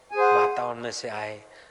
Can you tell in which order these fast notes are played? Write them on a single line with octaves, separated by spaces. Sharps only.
G#5 G#4 C5 F#5